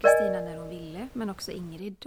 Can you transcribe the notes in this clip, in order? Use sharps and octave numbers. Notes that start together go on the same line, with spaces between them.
A#4 D5 D#5 G#5